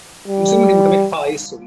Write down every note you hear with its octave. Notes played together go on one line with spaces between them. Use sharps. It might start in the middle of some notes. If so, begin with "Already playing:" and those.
G3